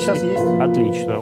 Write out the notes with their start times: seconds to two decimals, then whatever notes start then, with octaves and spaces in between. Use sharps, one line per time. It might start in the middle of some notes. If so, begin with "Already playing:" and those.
Already playing: F3 A#3 F4 B4
0.36 F3 A#3 F4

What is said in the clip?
сейчас есть. Отлично.